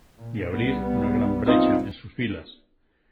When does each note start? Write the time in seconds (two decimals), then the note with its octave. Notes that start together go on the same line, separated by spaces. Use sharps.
0.18 A#2
0.50 C2 G3 B3
1.46 C4 D#4 F4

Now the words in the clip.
y abrir una gran brecha en sus filas.